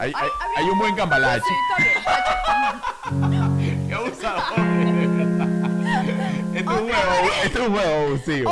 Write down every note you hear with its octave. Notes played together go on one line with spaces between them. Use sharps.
D6
A#5
F#6
B5
C7
F#5
G#5
F#2 C#3
F3 G#3